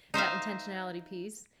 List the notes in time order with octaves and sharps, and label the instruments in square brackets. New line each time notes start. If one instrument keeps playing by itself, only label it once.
[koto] D#4 C5 E5 F5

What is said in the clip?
that intentionality piece.